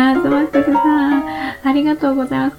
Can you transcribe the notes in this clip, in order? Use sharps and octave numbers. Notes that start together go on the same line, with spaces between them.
D#4 F4 F5
D4 A#4 C5 C#5
A4 C#5 D5 F5
C#4 C5 A#5 B5
D#4 G5 A#5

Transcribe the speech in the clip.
アーズマックスさん、ありがとうございます。